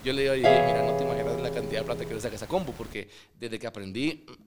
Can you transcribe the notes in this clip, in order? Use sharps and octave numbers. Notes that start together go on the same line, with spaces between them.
C3 E3 G#4 C#5 E5 F5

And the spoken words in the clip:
Yo le digo DJ, mira, no te imaginas la cantidad de plata que le saca esa compu, porque desde que aprendí,